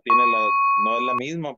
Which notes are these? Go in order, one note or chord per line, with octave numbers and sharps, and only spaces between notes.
C#6